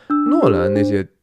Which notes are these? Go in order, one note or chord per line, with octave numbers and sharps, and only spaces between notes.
D4 E6
D4
G4
C5
D4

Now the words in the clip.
诺兰那些，